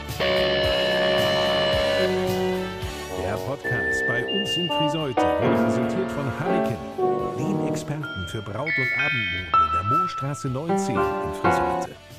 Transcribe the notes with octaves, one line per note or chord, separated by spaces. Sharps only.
F#3 C#5 D#5
F#3
F#2
C2 A6
F7
D4
D#4 B4 D5 F#5
A#2 C#3 F3 A3 A#3
A3 C#4 G4
G1 A#2 A#3 F#4
G2 A#2 D3 D#3
F6
A6 B6 C#7
F6 G6 A6 D#7 G7
G7
E6
G3
D4 F4 G4
F3 B3 C#4 F#4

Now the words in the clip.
Der Podcast bei uns in Friseute wurde präsentiert von Hanneken, den Experten für Braut- und Abendmoden in der Moorstraße 19 in Friseute.